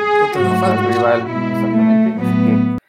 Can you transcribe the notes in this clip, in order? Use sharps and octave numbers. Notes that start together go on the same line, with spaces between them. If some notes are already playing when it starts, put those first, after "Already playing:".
Already playing: G#4
G#2 F#3 A3 F#4
B2 G#3 E4
A3
A2 F#3 A3 B3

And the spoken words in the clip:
Contra, el rival, exactamente. Así que